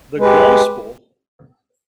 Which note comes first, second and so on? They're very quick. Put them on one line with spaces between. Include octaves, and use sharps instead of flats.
G#3 B4 G4